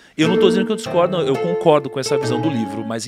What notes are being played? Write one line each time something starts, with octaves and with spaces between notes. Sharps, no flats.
A#3 D#4 A4
F#2 D#3 C4
F4 A4
A4
A#2 D#4 G#4
C#4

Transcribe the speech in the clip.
Eu não estou dizendo que eu discordo, eu concordo com essa visão do livro, mais